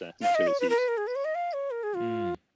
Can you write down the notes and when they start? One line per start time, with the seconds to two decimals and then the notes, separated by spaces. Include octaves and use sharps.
0.23 F5
0.35 D#5
0.47 C#5
0.60 B4
0.70 A#4
0.78 B4
0.88 A#4
0.97 G#4
1.07 B4
1.16 C#5
1.25 D#5
1.35 F5
1.53 C#5
1.71 A#4
1.83 G#4
1.96 F4